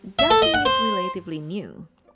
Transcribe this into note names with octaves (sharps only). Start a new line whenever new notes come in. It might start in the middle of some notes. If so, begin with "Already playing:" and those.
E5
A4
D#5
F#5
C5